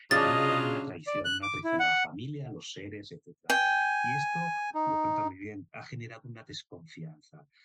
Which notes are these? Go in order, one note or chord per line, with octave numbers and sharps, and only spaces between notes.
C#3 F#3 G#3 D4 F4 D#5 A6
D5
F#6
D6
E4
F#5
G5 G#5
D#4